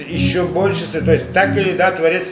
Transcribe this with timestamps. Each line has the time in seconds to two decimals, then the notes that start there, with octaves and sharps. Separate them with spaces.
0.11 E2 B2 F#3 C#4
0.53 A2 E3 G#3
0.97 E2 B2 F#3
1.39 G#2 E3 G#3 C#4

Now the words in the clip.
еще больше, то есть так или да, Творец